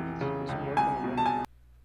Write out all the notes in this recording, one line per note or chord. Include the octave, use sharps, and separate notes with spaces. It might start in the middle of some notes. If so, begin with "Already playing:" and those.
Already playing: F1 E3
C#3
C#2
C2 G#5
B2
A5
G#5